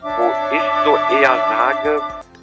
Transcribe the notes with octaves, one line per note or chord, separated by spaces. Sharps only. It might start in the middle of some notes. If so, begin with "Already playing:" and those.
D4 C#5 E5 D6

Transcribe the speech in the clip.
wo ich so eher sage,